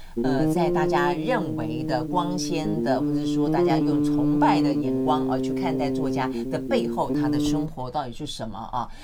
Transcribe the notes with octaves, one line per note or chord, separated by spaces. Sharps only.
A#2
C3
D#3
F3
D#3
D3
G#2
A#2
C3
D3
D#3
F3
D#3
D3
D3
D3
C3
C3
A#2
C3
A#2
C3
D3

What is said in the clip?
呃，在大家认为的光鲜的，或者说大家用崇拜的眼光而去看待作家的背后，他的生活到底是什么啊？